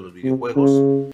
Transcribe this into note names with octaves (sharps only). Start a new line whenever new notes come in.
C3
C#3